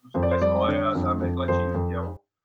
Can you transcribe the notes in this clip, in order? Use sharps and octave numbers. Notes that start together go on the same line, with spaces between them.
F2 C5
D5
C5
G3 D5
D3
F2
F2
F2 C5
F2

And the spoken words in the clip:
da história da América Latina, que é o,